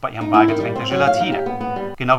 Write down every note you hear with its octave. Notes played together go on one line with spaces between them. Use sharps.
D#4
E4
D#3
G3
C4
F#3
F5
D#4
G4
B3
B3
G3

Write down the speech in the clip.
bei ihrem Wahlgetränk der Gelatine. Genau